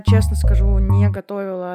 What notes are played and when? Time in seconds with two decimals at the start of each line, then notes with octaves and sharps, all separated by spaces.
0.08 G2
0.20 D2
0.44 A1
0.89 G2